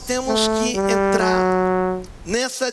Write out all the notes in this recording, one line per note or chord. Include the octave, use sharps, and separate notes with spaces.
A3
G3
F#3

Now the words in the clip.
temos que entrar nessa